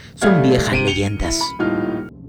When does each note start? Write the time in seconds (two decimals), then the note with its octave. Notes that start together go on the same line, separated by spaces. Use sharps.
0.21 A1 G3 A3 F5 F6 G#6
0.72 C3 D7 D#7
0.87 C#7 F7 G7
1.24 E4
1.41 B5
1.59 D#1 A2 D#4 F4 F6